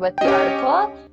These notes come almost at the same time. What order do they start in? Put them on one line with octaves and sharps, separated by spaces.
G5 D#5 C#4 G4 C#5